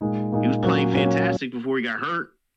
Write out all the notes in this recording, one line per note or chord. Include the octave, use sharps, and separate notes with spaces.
A#2 G#3 D#4
A#2 G#3 D#4
A#2 F#3 C#4
A#2 F#3 C#4